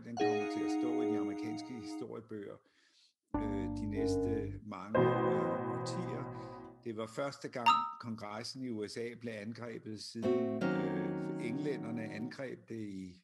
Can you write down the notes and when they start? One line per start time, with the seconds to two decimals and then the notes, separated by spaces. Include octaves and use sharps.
0.17 D#4 G#4 F5 F#5
3.34 G1 A#3 D4
3.90 F#2
4.95 A1 B2 C5
7.66 A#5 D#6 E6
10.22 A3 C4 F#4
10.61 D#3 F#3 A#3 C4 C#4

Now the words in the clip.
Den kommer til at stå i de amerikanske historiebøger øh, de næste mange øh, årtier. Det var første gang kongressen i USA blev angrebet siden øh, englænderne angreb det i,